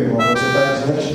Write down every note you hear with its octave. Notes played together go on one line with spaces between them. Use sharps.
E5
G4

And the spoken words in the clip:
irmão, quando você está diante